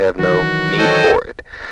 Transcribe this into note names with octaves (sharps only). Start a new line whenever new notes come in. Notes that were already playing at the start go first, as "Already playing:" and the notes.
D#3 E3 F#3 F#4
A4 C5 C#5 D#5 G5 G#5